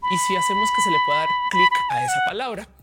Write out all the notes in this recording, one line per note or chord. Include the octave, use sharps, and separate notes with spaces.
B5
B5
B5
G#5
F#5